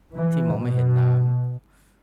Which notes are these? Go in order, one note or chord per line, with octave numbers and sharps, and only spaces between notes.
E3
B2